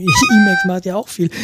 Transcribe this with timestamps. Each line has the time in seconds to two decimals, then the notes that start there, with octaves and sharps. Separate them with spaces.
0.08 D#6
0.15 B5
0.23 D#6
0.30 G5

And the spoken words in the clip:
Emacs macht ja auch viel.